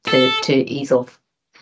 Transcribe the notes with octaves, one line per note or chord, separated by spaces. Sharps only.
A4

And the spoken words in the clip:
to to ease off.